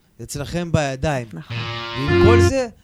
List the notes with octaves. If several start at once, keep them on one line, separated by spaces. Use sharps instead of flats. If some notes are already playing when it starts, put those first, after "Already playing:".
A#2
F#2 F4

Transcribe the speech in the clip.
זה אצלכם בידיים. נכון. ועם כל זה,